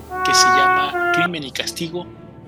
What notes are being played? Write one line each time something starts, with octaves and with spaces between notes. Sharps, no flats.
F#4
F4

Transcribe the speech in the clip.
que se llama Crimen y Castigo